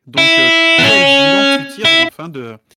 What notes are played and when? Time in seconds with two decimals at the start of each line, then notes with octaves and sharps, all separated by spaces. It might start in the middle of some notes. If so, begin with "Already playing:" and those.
0.18 E4
0.78 B3
0.84 C#4
1.85 E4